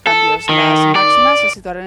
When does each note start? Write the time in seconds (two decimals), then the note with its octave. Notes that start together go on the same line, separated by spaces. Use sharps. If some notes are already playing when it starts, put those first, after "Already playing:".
0.07 A4
0.49 D#3
0.96 D5